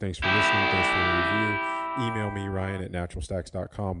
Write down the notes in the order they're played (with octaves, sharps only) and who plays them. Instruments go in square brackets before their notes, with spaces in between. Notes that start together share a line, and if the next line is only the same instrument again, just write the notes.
[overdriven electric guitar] E4 G4